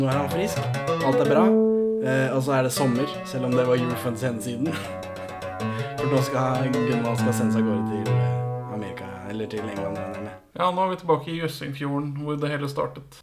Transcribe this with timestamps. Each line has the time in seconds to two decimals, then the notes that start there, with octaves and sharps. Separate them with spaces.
0.12 F#2
0.31 E2
0.49 F#2
0.56 C#3
0.62 B2
0.74 C#3
0.87 E3
1.00 C#4
1.12 B3
1.25 A3
2.76 G3
2.95 F#3
3.14 F#3
3.52 E3
3.65 E3
3.77 E3
3.90 G2
4.66 G2
4.84 F#2
5.03 F#2
5.16 F#2
5.29 F#2
5.42 F#2
5.60 A2
5.79 C#3
5.98 D3
6.17 C#3
6.55 C#3
6.73 D3
6.92 C#3
7.05 B2
7.18 A2
8.06 B2
9.57 G2
9.76 E2
9.95 F#2
10.14 F#2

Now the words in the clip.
Nå er han frisk. Alt er bra. Eh, og så er det sommer, selv om det var jul for en sene siden. For nå skal Gunvald skal seg av gårde til eh, Amerika, eller til England, regner jeg med. Ja, nå er vi tilbake i Jøssingfjorden, hvor det hele startet.